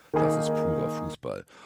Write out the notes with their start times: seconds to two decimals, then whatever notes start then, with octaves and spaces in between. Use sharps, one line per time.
0.13 D#3 A#3 D#4 G#4